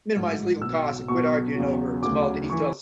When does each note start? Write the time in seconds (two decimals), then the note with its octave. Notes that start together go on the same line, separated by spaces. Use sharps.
0.15 A1 G#2 F#3
0.61 B1 B2 F#3 E6
1.08 B1 B2 F#3 C#6
1.55 E2 C#3 F#3
2.02 D2 C#3 F#3 D6
2.50 E3 C#6